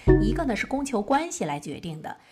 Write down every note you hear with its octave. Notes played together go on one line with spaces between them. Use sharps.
G1 C#3 D#4 F#4 A6